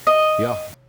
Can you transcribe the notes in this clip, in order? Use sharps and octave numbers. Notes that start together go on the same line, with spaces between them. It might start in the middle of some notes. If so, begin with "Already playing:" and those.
D#5